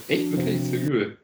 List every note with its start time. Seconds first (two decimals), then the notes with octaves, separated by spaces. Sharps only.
0.09 F3 D4 F#4
0.36 C3 C5